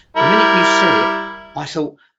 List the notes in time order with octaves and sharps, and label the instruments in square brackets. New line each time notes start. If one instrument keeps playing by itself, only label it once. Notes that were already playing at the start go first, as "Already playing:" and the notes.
[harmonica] G3 E4 A#4